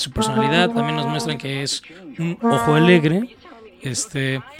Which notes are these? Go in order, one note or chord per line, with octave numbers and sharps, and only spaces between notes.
A3
A3
A#3
A#3
A#3